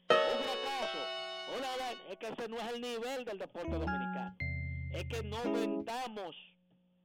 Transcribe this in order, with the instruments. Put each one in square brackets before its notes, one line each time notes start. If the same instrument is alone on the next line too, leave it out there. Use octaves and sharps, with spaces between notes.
[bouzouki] B3 A4 C#5 [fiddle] F#4 F#5 [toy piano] A#4 [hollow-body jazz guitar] D#5
[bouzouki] E5 G5
[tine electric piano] D#2 E4
F#3 G#5 F6 G#6
E2 C3 C7
G#3 C#4 E4 G#4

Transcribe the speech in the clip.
un fracaso, una es que ese no es el nivel del deporte dominicano. Es que no vendamos